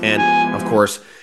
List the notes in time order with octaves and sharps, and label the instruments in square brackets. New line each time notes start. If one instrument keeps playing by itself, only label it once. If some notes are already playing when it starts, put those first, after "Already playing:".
Already playing: [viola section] F3 G#3 B3 E4 G4
[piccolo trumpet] G#5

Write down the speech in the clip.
and of course